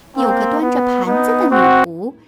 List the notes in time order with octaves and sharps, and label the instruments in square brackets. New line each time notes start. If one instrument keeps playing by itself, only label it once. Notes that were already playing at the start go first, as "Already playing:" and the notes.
[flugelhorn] A#3 [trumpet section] C4
[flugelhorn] B3
[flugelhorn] B3 [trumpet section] D#4
[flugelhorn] C4 [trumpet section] F#4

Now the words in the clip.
有个端着盘子的女仆